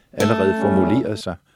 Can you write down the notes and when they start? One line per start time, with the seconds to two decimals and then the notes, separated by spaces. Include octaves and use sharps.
0.20 A3
0.57 E2 G3 C#4